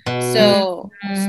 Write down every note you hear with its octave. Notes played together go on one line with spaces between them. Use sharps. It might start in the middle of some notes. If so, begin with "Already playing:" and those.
B2